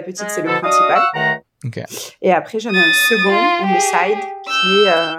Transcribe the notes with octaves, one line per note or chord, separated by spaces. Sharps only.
G#3
B2 D3 F3 E4 A4
D4 F#4 D#5 F5 D#6
F5 F#5 C#6 E6
C#2 D#3 A3 F#5 A#5
D#6 A6
F4
G4 G#4
E6 G6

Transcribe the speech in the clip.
petite, c'est le principal. Ok. Et après, j'en ai un second, on the side, qui est,